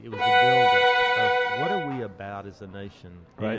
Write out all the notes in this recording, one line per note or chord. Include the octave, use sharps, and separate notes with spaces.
B4 F#5